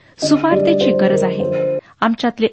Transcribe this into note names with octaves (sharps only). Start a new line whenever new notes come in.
D3 D#5
G3 D5
D4 C5
D3 A#4
F3 C5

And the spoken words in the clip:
सुवार्तेची गरज आहे. आमच्यातले